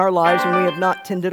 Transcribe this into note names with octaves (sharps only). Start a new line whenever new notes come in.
A#3 D4 G4 A#4
C5
D5
C5
G5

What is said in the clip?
our lives when we have not tended